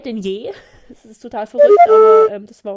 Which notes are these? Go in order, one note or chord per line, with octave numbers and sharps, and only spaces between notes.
D5
G#4
F5
A4